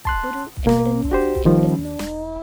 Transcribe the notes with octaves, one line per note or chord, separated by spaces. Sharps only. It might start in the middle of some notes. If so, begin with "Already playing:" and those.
A5 C6 F#6
B2 A#3
F#4 G4 C5
D#3 F3 G3
D#2